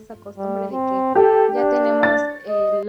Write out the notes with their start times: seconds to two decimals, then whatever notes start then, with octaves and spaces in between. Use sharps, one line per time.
0.38 G3
0.72 C4
1.15 G4 A4
1.55 D4
2.03 A6
2.49 D#5